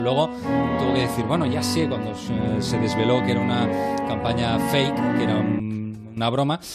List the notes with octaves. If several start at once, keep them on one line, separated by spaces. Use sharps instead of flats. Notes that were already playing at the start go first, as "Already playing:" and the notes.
Already playing: B3
E2 B2 G3 A#3 C#4
G2 D3 F#3 B3
E2 B2 G3 B3
B3 D4
G2 D3 G3
A#3 C#4
E2 C#3 F#3 B3
A#3 C#4
A#2 F#3 B3 D4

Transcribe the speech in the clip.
Luego tuvo que decir, bueno, ya sé, cuando se, desveló que era una campaña fake, que era un- una broma,